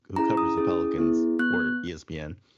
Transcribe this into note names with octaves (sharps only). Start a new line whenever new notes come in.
C#4 E4 G#4 A#5
D#6
C#4 E4 G#4
B3 E4 G#4
B3 F#6